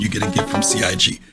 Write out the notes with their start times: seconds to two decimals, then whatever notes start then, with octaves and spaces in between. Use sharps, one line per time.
0.22 A3 C#4
0.38 A3
0.46 C#4
0.54 G3
0.70 F#4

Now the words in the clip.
you get a gift from CIG.